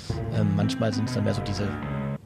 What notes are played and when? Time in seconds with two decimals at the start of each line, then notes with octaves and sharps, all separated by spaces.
0.09 A2
0.34 E3
0.63 C4
0.92 B3
1.06 B2
1.27 F#1
1.55 D2
1.82 C#2